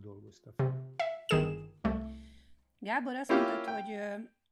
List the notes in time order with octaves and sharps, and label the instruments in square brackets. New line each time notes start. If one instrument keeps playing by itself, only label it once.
[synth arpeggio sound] C3
E5
G1 D#3 G#4 E7
C2 A3
[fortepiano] A#3 C#4 E4 F4 G4
G5